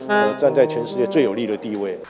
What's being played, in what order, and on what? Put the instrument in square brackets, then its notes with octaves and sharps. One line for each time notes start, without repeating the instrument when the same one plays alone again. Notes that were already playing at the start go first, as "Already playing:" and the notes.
Already playing: [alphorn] C3
[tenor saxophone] G#3
[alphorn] D#3
G3